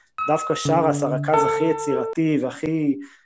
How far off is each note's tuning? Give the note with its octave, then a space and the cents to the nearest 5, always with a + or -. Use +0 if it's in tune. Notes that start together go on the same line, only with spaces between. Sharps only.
E6 -45
D3 -40
A4 +30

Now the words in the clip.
דווקא שרס, הרכז הכי יצירתי והכי,